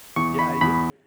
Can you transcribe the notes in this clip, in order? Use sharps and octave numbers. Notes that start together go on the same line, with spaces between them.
E2 C#6
B5
E2 B5